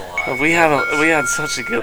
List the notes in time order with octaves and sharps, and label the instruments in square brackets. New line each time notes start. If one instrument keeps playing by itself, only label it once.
[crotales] C#7
F6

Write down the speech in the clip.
lot. We That had a, we had such a good